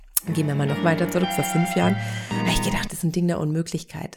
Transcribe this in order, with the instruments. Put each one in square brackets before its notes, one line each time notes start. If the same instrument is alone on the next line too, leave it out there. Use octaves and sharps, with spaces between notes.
[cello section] G#2 A3 [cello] E3 F#3
[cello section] G2 D4 [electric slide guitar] A#4
[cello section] F5 [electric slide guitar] G5
[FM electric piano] A2 B6
[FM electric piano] A#2 G3 [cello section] D#3 F3 G#3 [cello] B3 [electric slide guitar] A#5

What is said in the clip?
Gehen wir mal noch weiter zurück, vor fünf Jahren. habe ich gedacht, das ist ein Ding der Unmöglichkeit.